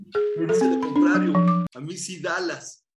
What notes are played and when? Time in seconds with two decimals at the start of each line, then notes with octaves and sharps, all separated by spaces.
0.15 G#4
0.49 A4
0.61 C4
0.83 B5
0.96 D4
1.14 F#3
1.35 F3
1.48 D6